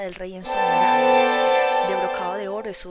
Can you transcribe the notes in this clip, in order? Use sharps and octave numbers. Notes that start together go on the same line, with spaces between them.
B3 A4 C5 D5 G5 A5